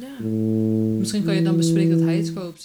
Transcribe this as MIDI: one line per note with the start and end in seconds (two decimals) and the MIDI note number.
0.20 1.10 45
1.21 2.51 52